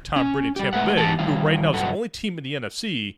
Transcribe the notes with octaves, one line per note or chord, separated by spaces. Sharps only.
C#4
G3 G4
G#3 A3 B4 F#5
E2 E3 G4 A5
D#3 G3 E4 F5
G2 F#3 A4 F#5